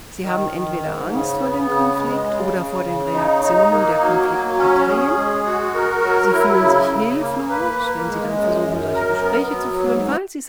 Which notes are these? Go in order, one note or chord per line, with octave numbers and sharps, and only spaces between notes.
D#3
D#3
G#2
C#3
B3
C#3
G#3
C#3
C#3
C#3
D#4
D#4
A#3
F#3
F#3
C#4
G#4
G#3
F#4
A#4
F#3
E4
C#3
C#3
A#3
B4
A#3
G#3
F#2
F#2
A#4
B3
F#3
G#2